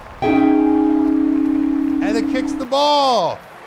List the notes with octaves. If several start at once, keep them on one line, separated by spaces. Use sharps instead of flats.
C#4 D#4 G#4 E5 G5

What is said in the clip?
And it kicks the ball.